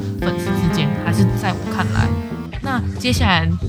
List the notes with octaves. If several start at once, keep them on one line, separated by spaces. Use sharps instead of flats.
F3
G3
G#3
A3
A#3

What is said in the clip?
粉丝之间，还是在我看来，那接下来